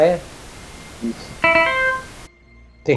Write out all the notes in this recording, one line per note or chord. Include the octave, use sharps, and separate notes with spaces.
E4
E4
C5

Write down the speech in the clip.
é? Isso. Tem.